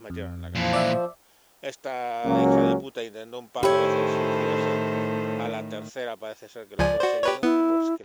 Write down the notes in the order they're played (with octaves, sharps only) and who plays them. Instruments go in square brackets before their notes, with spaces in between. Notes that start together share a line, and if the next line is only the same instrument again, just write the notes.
[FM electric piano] F2
[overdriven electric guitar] A#2 E3 [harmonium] F3
[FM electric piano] D5 E5
[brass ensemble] C#2 F#3 A#3 C#4
[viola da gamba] A2 D#3 [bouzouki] C#4 E4 [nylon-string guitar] G4 [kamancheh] A4 C5
[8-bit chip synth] C#2 F3 G#5 [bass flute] D5
[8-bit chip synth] F#4 C5
G4 B4 C#5
[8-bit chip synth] B3 [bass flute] E4